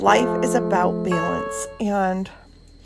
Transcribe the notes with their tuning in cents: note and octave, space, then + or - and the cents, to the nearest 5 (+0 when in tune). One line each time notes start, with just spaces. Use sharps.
F3 +0 A3 -30
A4 +0 C#5 +0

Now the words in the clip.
Life is about balance. And